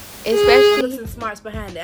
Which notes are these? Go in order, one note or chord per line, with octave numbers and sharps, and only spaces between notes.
G#4